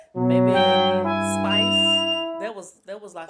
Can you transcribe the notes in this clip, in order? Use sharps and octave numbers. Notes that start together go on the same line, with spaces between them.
B2 F#3
G2 G5
E4 G#5
F7